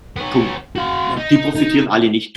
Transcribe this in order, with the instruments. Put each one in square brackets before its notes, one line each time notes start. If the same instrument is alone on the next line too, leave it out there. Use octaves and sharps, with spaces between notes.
[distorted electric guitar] B3 C#5
F#4 F5
D#4
D#4